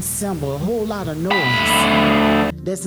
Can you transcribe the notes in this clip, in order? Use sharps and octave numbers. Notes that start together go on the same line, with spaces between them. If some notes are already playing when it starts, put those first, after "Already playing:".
D2 B5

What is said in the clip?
cymbal, a whole lot of noise that's